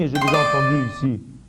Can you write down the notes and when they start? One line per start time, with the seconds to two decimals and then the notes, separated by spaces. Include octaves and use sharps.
0.15 G5
0.21 C6
0.28 D#5
0.34 D5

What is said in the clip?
Et j'ai déjà entendu ici